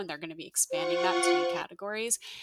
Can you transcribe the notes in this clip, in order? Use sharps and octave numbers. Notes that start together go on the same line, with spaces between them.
F4 C5 F#5 C#6